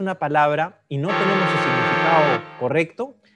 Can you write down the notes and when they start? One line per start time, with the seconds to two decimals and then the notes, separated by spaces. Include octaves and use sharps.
1.08 D#3 F3 G4 A4 C#5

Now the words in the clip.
una palabra y no tenemos su significado correcto,